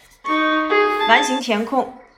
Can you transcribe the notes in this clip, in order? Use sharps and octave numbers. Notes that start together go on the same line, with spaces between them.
D#4 C#6
G#4
A5